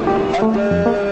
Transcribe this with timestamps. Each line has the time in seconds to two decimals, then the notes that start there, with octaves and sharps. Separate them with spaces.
0.07 G4
0.42 A3
0.71 F2
0.86 A#3